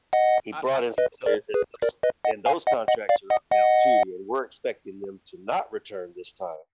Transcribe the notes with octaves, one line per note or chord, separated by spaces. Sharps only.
D#5 F#5
B4 D#5
A#4 D5
G#4 B4
A#4 D5
B4 D#5
D#5 F#5
F5 G#5
D#5 F#5
D#5 F#5
D5 F5
D#5 F#5
D#5 F#5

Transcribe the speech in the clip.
he brought I, I in players, so. and, those, and those contracts are up now too, and we're expecting them to not return this time.